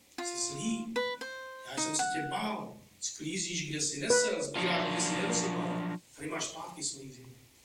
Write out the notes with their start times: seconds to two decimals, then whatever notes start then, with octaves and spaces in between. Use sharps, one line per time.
0.18 F4
0.96 B4
1.21 C5
1.77 D#4
1.99 F#5
4.10 B4
4.56 F3 F#3 D4 F4